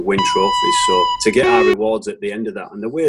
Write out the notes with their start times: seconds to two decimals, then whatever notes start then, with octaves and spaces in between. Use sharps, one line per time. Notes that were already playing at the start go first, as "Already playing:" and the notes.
0.19 B5
1.44 F#4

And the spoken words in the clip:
win trophies so to get our rewards at the end of that and the way